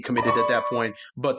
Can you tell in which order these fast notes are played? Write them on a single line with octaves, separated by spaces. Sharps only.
B5 D5 C#6